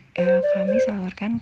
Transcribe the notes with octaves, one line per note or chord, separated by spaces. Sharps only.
C5
D5
C5